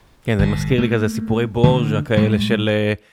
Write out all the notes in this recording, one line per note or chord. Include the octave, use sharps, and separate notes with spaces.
G1 A2
A3 A#3
D3 A3 A#3
A2 G3 G#3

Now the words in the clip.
כן, זה מזכיר לי כזה סיפורי בורג'ה כאלה של אה,